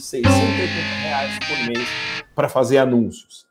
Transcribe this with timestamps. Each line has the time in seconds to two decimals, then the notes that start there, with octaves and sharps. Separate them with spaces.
0.24 G2 G#3 C4 C#4 A5
1.42 D#4 G5
1.76 D#4 A4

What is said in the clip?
6, 180 reais por mês para fazer anúncios.